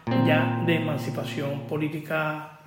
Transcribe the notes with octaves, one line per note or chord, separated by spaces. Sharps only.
A#2 C4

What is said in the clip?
ya de emancipación política